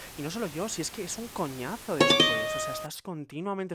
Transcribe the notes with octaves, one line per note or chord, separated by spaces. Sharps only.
C#5
D6
D#5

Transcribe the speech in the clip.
Y no solo yo, si es que es un coñazo después, o sea, estás continuamente